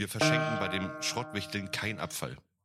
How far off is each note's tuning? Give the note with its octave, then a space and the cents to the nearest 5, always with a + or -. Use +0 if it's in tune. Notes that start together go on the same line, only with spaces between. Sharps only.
D#3 -15 D#5 +40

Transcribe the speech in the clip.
wir verschenken bei dem Schrottwichteln kein Abfall.